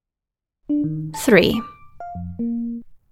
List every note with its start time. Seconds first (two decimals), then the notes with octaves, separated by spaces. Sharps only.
0.69 D4
0.84 D#3
1.14 A5
1.54 D6
2.00 F5
2.15 F2
2.39 A#3